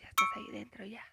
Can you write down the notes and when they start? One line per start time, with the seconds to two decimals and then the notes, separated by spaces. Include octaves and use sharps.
0.18 C#6 E6 C#7 D7